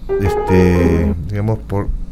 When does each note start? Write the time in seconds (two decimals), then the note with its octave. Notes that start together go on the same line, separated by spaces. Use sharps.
0.09 G4
0.25 G#4
0.37 G#4
0.48 A#4
0.58 G#4
0.75 C4
0.84 G3
0.92 G#3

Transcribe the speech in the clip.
este, digamos, por,